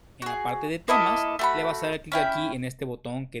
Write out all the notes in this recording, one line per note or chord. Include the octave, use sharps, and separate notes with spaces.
F#4 G#4
A#3 E4 A4 D#5
A3 F#4 B5
C#4 E4 G5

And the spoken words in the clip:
en la parte de temas, le vas a dar clic aquí en este botón que